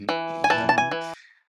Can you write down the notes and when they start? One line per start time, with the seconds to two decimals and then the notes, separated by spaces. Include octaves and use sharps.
0.09 E3
0.44 G#5
0.50 E3 A5
0.69 A5
0.78 G#5
0.91 E3